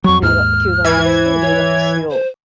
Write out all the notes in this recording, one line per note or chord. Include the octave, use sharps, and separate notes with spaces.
F2 F#3 C#6
D#2 G#2 F6
E3 G#6
C5
C#5
C5